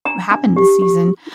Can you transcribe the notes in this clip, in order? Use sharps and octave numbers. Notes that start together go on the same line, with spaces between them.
D4 A#5
D4
G4
G4